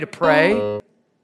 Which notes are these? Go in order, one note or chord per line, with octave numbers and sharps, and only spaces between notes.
C#4 D#4
G#2